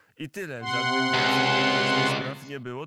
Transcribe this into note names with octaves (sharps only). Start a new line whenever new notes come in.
C3 F#5 C6
C#2